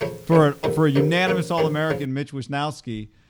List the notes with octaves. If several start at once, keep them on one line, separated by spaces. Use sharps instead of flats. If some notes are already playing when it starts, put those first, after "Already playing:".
C#2 C#3 F3 A3
C#2 C#3 F3 A3
F2 C3 D#3 G3
F2 C3 D#3 G3
A1 G#2 F3 A#3 C#4
A1 G#2 F3 A#3 C#4
C#3 F3